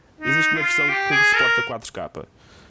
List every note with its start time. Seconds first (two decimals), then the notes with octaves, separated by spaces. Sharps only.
0.21 D#4
0.54 F4
0.89 G4
1.11 G#4
1.35 A#4